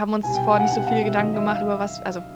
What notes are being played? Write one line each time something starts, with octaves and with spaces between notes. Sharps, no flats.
C2 B2 G3 G#5
G5
G#5
F#5
C2 B2 G3 G5
F#5
E5
D#2 C#3 F#3 D#5
E5
F5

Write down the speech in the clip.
haben uns vor nicht so viele Gedanken gemacht über was, also